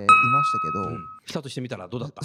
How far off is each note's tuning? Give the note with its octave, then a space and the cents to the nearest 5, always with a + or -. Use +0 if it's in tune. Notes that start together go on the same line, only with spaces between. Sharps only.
D#6 +45